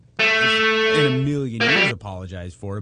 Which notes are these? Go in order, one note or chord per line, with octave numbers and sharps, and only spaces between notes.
A3
A#3
A3
G3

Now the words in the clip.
if in a million years apologize for it.